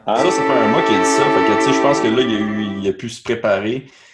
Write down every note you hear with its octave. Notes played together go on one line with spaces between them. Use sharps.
C#4 E4 G4 A4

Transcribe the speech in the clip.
Hein? Ça, ça fait un mois qu'il a dit ça. Fait que, je pense que là, il a, eu, il a pu se préparer